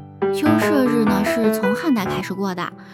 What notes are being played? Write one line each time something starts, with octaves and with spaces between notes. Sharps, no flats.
G3
A2
G#3
D3
E2
E4
A3
B4
D2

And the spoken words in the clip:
秋社日呢，是从汉代开始过的。